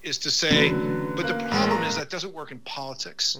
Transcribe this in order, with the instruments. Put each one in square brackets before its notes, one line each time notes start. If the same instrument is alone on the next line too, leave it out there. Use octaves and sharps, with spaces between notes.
[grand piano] D3 F#3 B4 [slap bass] E3 A3 C#4
[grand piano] A#3 F#6
[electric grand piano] A1 G#3
A#5